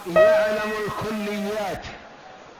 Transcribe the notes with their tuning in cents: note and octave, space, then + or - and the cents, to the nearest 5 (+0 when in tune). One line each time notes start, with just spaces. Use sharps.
D#5 +30